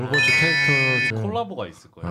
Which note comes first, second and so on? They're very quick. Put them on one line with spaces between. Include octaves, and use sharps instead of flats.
A6 D#7 G7 C#7 B6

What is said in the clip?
올버치 아, 캐릭터 그게 중 콜라보가 있을 거예요.